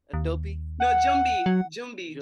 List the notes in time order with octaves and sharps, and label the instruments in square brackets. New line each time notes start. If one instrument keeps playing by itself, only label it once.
[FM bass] D#2
[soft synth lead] F#5
[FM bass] F#3